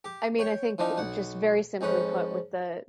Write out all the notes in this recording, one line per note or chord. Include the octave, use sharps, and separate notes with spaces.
G4
C#5 G5
E3 F3 D4 D#4
B1 F#5
F2 G#2 C#4 B4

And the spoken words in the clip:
I mean, I think just very simply put with the